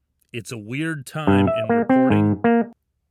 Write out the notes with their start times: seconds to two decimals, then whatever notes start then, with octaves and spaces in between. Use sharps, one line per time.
1.27 G2
1.47 E5
1.69 A#3
1.89 C4
2.10 G#2
2.44 A#3